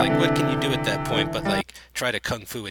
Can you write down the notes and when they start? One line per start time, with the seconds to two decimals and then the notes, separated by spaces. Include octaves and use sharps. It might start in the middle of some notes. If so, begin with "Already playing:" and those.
Already playing: C3 E3
0.09 D3
1.11 D3
1.16 E3
1.45 G3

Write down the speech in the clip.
like what can you do at that point but like try to kung fu a